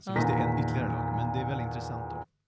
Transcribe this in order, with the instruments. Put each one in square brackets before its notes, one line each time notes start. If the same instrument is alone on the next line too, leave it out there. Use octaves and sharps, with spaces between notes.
[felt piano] E2 A#2 D#3 A#6 B6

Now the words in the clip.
Så Ja. visst det är en ytterligare lager, men det är väldigt intressant då.